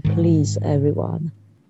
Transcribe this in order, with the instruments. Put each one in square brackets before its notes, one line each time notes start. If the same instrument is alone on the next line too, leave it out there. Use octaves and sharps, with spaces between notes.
[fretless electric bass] G#2 D#3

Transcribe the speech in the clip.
please everyone.